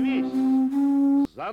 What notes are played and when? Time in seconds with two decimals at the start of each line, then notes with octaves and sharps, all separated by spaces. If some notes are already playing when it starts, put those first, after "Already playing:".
Already playing: C4
0.32 C4
0.71 C#4